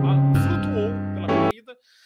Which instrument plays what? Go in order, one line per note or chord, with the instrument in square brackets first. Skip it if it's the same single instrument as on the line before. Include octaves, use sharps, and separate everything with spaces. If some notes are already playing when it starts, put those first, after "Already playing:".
Already playing: [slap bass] C#3 [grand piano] F3 G#3 C4 D#4 G4
[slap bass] G2
[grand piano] E3 A3 C#4 E4 G4